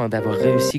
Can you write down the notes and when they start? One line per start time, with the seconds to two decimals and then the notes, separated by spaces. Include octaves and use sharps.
0.18 G3 A#4
0.40 C3 C5